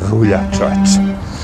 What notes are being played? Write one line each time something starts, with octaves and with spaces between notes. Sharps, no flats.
G3
G3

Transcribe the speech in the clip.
rulja čoveče,